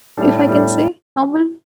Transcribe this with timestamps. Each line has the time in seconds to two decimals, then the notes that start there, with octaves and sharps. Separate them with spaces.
0.17 A2 G3 D4 A4
0.46 A2 G3 D4 A4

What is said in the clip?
if i can say normal.